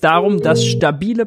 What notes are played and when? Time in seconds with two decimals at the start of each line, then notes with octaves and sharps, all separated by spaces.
0.14 G#4
0.41 B2 F#3 A#3 A#4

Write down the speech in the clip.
darum, dass stabile